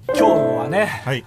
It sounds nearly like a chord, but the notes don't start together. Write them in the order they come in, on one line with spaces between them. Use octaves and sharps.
C5 D4 E4 A3